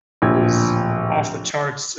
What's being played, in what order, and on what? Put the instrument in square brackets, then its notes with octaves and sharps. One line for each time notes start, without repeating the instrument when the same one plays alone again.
[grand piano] D1 A#1 F3 G4 G5 G#6